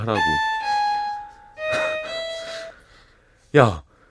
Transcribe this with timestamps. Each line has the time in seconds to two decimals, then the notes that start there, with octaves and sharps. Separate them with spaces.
0.15 A5
0.63 G#5
1.58 D#5
2.07 E5